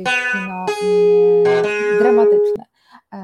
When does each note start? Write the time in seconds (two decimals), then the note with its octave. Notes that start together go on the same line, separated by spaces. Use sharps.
0.06 B3
0.67 G#4
1.45 B2
1.63 G#3